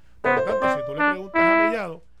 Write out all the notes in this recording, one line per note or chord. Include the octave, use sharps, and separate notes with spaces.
B3 C5
C5
C5
C4 D5
D4
E4 E5
E5